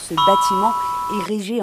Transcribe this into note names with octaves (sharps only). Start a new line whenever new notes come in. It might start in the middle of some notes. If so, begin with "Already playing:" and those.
B5 C#6 E6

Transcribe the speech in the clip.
ce bâtiment érigé